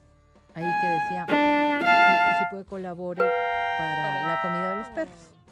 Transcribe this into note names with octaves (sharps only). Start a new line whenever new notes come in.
G#5
D4
F5 A5
B4 F5 G5 A#5
E5